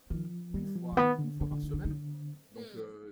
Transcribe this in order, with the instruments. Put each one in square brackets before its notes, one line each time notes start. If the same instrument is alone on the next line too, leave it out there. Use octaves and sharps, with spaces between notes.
[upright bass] D#3 [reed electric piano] F3
[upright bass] D#3 [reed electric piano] G3
[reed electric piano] F3
[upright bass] G#3
[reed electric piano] D#3 [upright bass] B3
[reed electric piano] D3
[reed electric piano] D3 [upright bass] B3
[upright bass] D4
D#4
D4
D#4